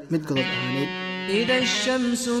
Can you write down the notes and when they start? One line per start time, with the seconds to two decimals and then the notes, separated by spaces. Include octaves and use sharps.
0.37 F#3
1.35 F3
1.48 F#3
1.61 F#3
1.74 G#3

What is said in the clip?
mid godob ahaaneed إذا الشمس